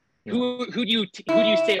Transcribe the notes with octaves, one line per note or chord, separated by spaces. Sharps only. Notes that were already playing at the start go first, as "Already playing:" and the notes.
E4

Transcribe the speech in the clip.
Who who do you who do you say?